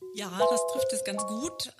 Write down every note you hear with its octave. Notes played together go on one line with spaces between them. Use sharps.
F#4
B4 E5 G#5 C6
C5
D#5 G#5 C#6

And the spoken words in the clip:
Ja, das trifft es ganz gut.